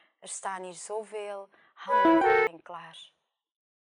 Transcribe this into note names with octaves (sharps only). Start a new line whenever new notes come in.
B4 C#5 B5
E4
F#4 A4 A#4 G5